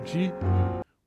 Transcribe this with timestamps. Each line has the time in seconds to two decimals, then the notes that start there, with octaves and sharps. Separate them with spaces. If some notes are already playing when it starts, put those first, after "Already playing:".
Already playing: D#2 C#3 F#3 C4
0.41 F#2 A#2 F3 C4 F#4